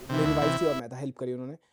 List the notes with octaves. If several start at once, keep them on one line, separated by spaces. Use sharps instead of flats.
C3 E3
D2 E4
C3 E3